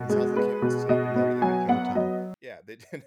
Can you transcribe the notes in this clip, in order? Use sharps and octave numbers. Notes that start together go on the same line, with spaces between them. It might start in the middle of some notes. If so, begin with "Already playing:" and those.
Already playing: B2
G#3
G#3 B4
B2
B2 D#5
B3
F#3 G#5
B3 F#5
F#3 D#5